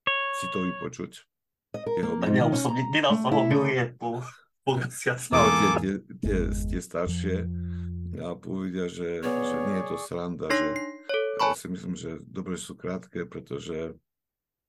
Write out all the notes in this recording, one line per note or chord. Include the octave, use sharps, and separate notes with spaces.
C#5
D#5
A#4
A#3
G#2
D#3
C#4
A#5
A3
E4
D3
E2 G#2 A#3 G#4 A4 D6
G1 E2 G#3
F2 F3
B3 G#4 C#5 D5 C#6
D4 D#4 C#5 C6 A#6 C7
C7
A4 C#5
C#5 G#5 A5 B5 C#6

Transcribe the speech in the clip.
si to vypočuť. Jeho tak ja som, nedal som ho milie po, po No, tie, tie, tie, tie staršie a povedia, že, že nie je to sranda, že ja si myslím, že dobre sú krátke, pretože